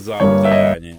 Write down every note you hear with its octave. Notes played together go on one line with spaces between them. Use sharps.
G1 G2 G3 A#3 C#5
E5
D#5